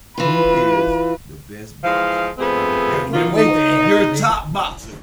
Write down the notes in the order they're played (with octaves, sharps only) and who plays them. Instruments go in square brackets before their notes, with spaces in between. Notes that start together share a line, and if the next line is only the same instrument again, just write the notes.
[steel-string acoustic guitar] E3 F4 [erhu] B4
[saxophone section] E3 F3 G#3 F5
F3 A3 B3 C4 G#4
F#3 A#3 D#4 F4
D#4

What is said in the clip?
Who is the best boxer? I go Your first. number wait one, to answer, your nigga. top boxer.